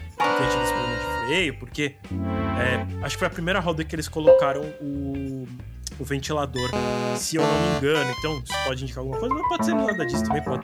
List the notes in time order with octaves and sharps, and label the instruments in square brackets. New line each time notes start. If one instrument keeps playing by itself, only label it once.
[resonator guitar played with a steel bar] B3 D4 [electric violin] B4 C5 [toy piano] G#5 C#6 [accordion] A#5 F6
[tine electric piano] F#2 [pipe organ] A3 C4 E4
[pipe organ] A4
[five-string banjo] C5 A#5 B5
[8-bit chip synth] B5 A6
B2 G#3
D3 A3 D4
B4 F#5
C6
D5 G5 B5
[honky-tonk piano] A4
C6
B5
A2
A3
A#6
F4
A2
F#5
A1